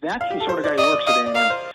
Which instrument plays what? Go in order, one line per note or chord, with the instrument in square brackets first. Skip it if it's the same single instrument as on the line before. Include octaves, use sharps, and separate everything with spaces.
[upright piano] F5
G4
A4
C5
D5
[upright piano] D5 [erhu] D#5
[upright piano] D5
[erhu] D#5 [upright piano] F5
[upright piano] D5
[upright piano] A#4 [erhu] F5
[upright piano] C5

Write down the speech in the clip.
That's the sort of guy who works at A&M.